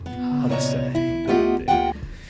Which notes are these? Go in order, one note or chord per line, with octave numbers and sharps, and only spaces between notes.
B3
A#2 B3 C#5 D#5 A#5
E4
A3 B3 F4 G4 D#5 F#5
A#3 F4 G4 F#5 G5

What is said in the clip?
話じゃん。はい。これって。